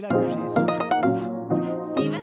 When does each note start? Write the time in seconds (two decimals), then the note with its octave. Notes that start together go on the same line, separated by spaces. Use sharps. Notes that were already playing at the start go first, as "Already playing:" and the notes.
0.10 A#2 F3 C4 D#4 G#4 F5
0.56 F3 A#3 D#4 A#4 F5
0.68 D#5
0.80 D#5
0.91 F#5
1.03 A#2 F#3 C#4 F5
1.50 F3 C4 D#4 F#4 C5
1.96 D#3 G#3 C#4 D#5